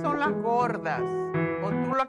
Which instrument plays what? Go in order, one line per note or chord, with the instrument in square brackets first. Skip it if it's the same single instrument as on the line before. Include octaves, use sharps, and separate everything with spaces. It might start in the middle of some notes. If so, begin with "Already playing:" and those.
Already playing: [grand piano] E3
G#3
E3
F#4
E3
B3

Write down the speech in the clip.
son las gordas, o tú lo